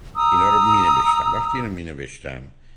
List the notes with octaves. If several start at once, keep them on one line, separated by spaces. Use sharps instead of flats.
A#5 D#6 E6